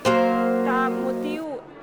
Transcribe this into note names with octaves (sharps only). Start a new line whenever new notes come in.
F#3 A#3 C5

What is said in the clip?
ta motiv